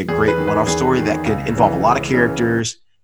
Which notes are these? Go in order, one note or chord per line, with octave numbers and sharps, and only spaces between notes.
E2 G#4
B4
D#3
B4
E2 G#4
D#3
C#2
C#3 E3
C#2
C#3 E3